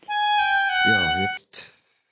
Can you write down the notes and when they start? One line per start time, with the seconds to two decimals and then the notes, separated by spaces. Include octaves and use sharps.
0.08 G#5
0.38 G5
0.69 F#5
1.00 F#5